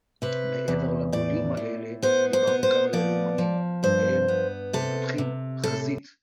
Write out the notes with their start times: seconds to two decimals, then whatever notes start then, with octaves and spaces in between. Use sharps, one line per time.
0.22 C3 B4
0.68 E2
1.12 A2 D5
1.57 A2
2.02 B3 C5
2.33 C5
2.47 B3
2.63 C5
2.93 F3 D5
3.38 F3
3.83 G2 C5
4.28 B3
4.73 C3 A4
5.18 C3
5.64 A2 A4